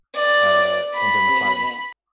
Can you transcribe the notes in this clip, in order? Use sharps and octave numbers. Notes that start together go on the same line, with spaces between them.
D5
B5